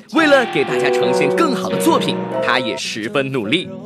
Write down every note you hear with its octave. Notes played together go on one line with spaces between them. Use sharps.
F4 G4
B3 F#4
F#3
G2 B2 A#4
C5 E5 A#5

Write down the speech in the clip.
为了给大家呈现更好的作品，他也十分努力。